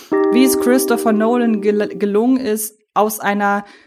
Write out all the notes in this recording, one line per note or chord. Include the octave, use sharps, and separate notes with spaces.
D#4 G4 A#6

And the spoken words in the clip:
wie es Christopher Nolan gel gelungen ist, aus einer